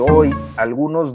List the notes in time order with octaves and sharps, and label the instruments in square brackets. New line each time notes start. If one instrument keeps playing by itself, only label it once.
[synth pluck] E2 C#3 E3 A3 D4 C5
C#5